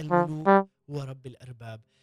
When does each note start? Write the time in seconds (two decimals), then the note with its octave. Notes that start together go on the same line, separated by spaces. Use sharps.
0.11 F3
0.47 G3